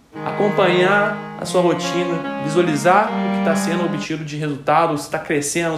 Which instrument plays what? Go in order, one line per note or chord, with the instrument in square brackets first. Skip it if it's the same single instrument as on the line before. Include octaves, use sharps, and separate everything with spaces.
[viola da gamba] D#3 [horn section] G#3
[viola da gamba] F3
[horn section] C#4
[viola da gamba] G#3 [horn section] C#4
[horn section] A#3
[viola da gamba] G3 [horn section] A#3
[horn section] G#3